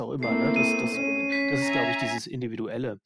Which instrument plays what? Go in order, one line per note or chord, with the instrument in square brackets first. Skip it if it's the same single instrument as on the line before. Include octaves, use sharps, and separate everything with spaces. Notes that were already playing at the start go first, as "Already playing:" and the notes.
[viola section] A3 C4 [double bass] A#3 E4 [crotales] C7
[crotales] D#7
[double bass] C#4
[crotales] B6
[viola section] E5 G#5 A#5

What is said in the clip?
auch immer. Ne? Das, das, das ist, glaube ich, dieses Individuelle.